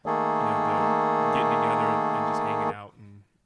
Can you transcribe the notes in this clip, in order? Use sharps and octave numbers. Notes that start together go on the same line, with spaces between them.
D#3 A3 A#3 G#4 A4